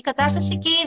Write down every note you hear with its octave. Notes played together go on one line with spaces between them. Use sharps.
G2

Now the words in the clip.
κατάσταση και η